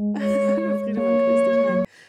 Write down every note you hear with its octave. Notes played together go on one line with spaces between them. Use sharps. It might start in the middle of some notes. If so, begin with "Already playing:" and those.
Already playing: G#3
C#5
A#3 C#5
F#3